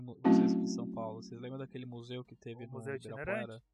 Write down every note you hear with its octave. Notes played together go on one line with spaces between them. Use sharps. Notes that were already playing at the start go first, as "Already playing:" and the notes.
F#3 A3 C4 C#4 E4 F#4